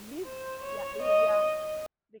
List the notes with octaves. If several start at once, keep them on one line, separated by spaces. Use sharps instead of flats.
C5
C#5
D#5